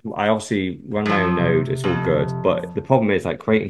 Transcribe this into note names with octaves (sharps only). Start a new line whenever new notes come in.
F#2 F3
C3
F2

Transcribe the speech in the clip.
I obviously run my own node, it's all good, but the problem is like creating